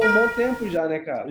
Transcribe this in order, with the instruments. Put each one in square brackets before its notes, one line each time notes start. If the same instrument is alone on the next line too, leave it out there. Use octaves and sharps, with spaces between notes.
[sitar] A#4